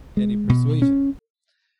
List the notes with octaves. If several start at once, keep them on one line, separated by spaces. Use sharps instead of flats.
G#3
B2
C#4